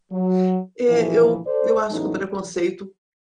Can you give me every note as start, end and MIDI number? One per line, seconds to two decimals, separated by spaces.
0.12 0.59 54
0.89 1.39 34
0.89 1.39 50
0.89 1.39 52
0.89 1.39 53
1.46 1.78 69
1.46 1.78 72
1.46 1.78 74
1.91 2.18 33
1.91 2.18 40
1.91 2.18 52
1.91 2.18 54
1.91 2.18 57
1.91 2.18 63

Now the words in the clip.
É, eu, eu acho que o preconceito